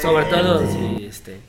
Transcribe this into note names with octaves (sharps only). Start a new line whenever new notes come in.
G#1 A#4
G2 E3
G#1